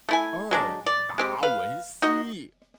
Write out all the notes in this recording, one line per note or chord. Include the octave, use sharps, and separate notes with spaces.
A3 E4 G#5
F#3 G#3 D4
D5
G#3 C4 G4
B4 F5
D#4 F#4 D#5